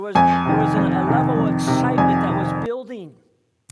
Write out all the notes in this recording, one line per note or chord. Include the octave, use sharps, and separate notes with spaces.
F2 G#5
C3 D#3
F2
C3 D#3
F2
C3 D#3
F2 G#5
C3 D#3